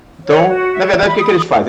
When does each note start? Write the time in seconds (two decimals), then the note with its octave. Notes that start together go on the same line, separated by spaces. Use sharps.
0.24 C#5
0.48 F#4
0.72 E5
1.06 B5
1.18 D#6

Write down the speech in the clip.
Então, na verdade, o que, que eles fazem?